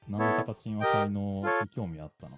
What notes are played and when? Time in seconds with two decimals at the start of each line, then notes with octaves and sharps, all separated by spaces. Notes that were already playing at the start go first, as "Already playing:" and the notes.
0.18 B3 E4 A4 C#5
0.80 G4 A#4 D#5 G5
1.43 F4 A4 C#5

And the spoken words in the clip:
なんでタカチンは才能に興味あったの？